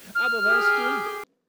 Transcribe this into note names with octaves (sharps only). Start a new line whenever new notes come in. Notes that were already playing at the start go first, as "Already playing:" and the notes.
F6
G4 G#4